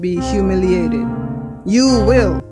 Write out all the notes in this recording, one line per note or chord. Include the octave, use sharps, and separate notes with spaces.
C2 A#2 C4
A#3
D2 C3
C2 C3 C4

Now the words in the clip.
be humiliated. You will